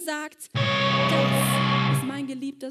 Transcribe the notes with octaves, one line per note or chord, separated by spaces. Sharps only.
C2 C#5